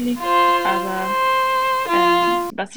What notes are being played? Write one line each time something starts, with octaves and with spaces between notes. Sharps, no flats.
F4 C5
C5
F4